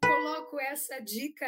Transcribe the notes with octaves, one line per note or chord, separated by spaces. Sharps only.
B4